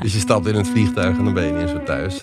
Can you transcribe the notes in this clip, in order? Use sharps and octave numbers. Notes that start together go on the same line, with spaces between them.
B3
B3
B3
D4
C#4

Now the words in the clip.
Dus je stapt in het vliegtuig en dan ben je ineens weer thuis.